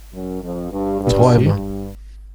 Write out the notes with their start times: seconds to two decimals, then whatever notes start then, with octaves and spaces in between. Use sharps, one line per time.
0.14 F#2
0.43 F2
0.71 G2
1.01 G2
1.43 G2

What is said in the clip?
Träume.